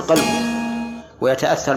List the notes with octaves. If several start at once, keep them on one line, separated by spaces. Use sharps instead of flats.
A#3 G#5 A#5